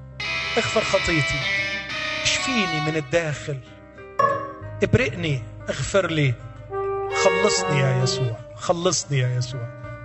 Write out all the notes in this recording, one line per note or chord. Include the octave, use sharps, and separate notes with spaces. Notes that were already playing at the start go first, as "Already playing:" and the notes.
E4 G#4
G3
D4 D#5
F#4
C#5
G4
G4 A#4 C#5
F#3
G4